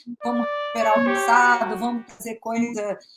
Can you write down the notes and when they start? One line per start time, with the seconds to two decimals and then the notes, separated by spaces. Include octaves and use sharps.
0.23 D5
0.79 C#5
1.07 G4
1.35 F#4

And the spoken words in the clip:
vamos recuperar o passado, vamos fazer coisa